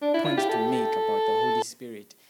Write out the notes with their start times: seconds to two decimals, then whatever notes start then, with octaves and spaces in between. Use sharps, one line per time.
0.02 D4
0.14 E4
0.25 F4
0.38 G4
0.50 A4